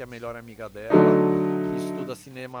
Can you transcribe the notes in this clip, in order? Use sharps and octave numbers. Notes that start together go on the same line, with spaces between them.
D3 F#3 A3 D#4